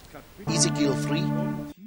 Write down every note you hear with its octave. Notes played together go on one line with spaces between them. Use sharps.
D3 A3 D4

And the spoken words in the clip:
Kapitel. Ezekiel 3,